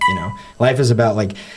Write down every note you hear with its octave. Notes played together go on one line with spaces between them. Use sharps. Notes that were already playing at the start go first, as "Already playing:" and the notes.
B5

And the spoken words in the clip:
You know, life is about like,